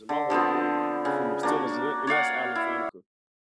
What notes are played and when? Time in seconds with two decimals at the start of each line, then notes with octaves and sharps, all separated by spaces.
0.09 D3
0.30 D3 F3 B3 C4
1.05 C#3
1.43 A#3 D4 F#4
2.07 C#5 D5 F5 F#5
2.55 E4